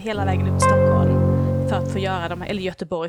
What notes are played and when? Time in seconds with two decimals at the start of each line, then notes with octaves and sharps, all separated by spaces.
0.14 F#1
0.62 C5